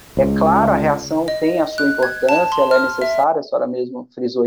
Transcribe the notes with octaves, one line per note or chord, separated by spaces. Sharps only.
C#2
D#5
F#6
G#6
A5
C6
F6
E5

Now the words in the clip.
É claro, a reação tem a sua importância, ela é necessária, a senhora mesmo frisou